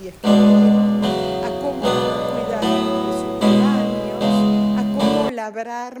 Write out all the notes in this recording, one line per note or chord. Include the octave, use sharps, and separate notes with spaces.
C#2 B2 G#3 D4
E2 C#3 F#3
C#2 B2 F#3 B3 D4
A2 F#3 B3 E4
B2 G#3 C#4 E4
E2 C#3 G#3
F#2 D3 F#3 A3 E4